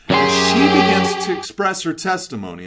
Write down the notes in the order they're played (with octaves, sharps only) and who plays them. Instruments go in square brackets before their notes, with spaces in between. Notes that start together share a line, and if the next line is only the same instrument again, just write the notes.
[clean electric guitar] F#2 F#3 C6 [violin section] G4 G#4